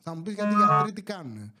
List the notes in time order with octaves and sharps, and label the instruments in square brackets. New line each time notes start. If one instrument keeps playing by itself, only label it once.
[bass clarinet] G#3
[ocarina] D#6
[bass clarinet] D3 [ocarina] C#6